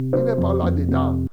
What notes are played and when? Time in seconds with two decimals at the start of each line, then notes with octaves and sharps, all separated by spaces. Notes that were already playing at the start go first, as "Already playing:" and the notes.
Already playing: C3
0.13 F#3 C5
0.38 F2
0.63 F2
0.88 C3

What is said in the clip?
Il n'est pas là dedans.